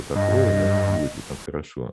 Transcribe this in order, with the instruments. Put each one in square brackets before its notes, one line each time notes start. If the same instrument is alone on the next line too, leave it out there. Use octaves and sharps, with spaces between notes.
[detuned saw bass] G2 [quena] D#5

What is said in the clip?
такое, да, будет ли там хорошо.